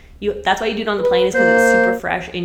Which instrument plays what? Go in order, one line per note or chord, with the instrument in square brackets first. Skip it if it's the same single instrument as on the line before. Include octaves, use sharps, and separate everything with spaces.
[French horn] B4
[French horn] A#3 [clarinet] C5